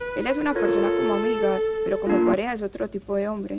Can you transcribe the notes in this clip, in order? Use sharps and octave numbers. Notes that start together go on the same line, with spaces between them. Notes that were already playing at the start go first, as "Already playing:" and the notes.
Already playing: B4
F4 A4 A#4 C#5
A#3 D4 F4